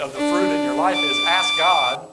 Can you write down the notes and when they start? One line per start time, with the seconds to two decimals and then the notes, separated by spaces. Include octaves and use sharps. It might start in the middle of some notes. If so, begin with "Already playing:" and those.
0.16 D4
0.94 D6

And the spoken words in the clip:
of the fruit in your life is, ask God.